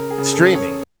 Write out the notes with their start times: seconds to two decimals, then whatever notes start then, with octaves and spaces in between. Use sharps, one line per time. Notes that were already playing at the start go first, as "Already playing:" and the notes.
Already playing: C#3 A#4
0.10 G#4
0.18 C#3
0.33 A4
0.47 C#3
0.54 C#5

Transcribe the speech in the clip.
streaming.